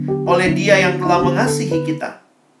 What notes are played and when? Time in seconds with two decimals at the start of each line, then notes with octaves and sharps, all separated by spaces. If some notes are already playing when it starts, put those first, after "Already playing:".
Already playing: D3 F#3 B3 D4
0.08 G4
0.26 F#4
0.46 D3 F#3 B3 D4 E4
0.77 G4
0.83 F#4
1.05 E4
1.13 F#4
1.21 D3 F#3 B3 D4 G4
1.46 A4
1.71 B4